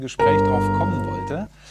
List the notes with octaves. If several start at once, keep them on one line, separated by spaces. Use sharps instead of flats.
G1 A#4 A#5